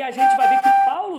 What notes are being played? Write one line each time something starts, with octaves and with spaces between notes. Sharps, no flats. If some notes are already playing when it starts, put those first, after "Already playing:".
G5
G5
G5